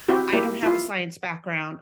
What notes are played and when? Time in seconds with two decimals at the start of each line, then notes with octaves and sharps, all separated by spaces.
0.08 C4 E4 F#4 G4
0.33 A#3 E4 G4
0.63 E4 F4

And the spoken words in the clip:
I don't have a science background.